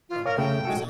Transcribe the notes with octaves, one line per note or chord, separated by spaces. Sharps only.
F4
A#4 C#5 F5
C#3 A3 G5
G#3 F#4 A4